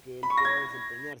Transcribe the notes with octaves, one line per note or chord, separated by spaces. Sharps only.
B5
C#6
A#6
G#6